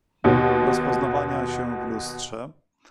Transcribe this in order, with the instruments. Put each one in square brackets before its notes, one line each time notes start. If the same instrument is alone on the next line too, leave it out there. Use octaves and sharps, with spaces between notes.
[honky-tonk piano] D#2 B2